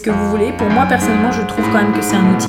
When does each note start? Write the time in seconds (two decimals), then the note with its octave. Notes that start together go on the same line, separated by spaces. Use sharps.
0.09 F2
0.59 G2
0.70 F#2
1.02 G#2
1.57 G#2
1.63 A2
1.93 G#2
2.09 A2
2.25 B2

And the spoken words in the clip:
que vous voulez. Pour moi personnellement, je trouve quand même que c'est un outil